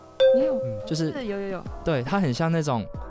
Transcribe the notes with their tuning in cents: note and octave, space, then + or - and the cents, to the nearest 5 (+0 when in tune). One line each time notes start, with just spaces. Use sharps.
C5 +10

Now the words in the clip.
你有？嗯，就是，是有有有。对，它很像那种